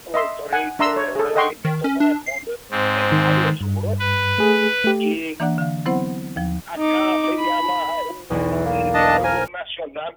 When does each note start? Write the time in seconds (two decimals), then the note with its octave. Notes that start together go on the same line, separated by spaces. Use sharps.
0.14 D#5 E5 C6
0.53 F#5 G#5
0.79 D4 E5 A#5 C6 E6
0.96 C#5
1.16 G#4 A4
1.35 A4 D#5 F#5 G5 C6 C#6
1.65 D#3
1.84 C#4
2.00 D4
2.26 C7
2.71 G#2 C4
3.12 D#3
3.61 G2
3.99 B4
4.38 A3 G#4
4.84 A3 G4
5.40 E3 A#3 D4 D5 F#5 F#6
5.58 D3 F5
5.86 F#3 B3 C4 E4 C5 F#5
6.36 D#2 F3
6.77 D#4 D6
7.38 B5
8.30 B1 E2 B3
8.52 E3
8.66 A#3
8.94 D4 D#5 A5
9.24 A#4 G#5 F6